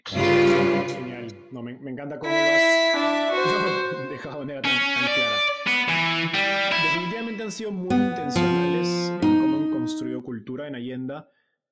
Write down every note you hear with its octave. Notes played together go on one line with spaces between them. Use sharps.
G2 C#3 G3 F4 B4
E4 B6
D4 E5
F#4 C5
C#4
D5
B3
E3
G3
E4
B3
F3
D#4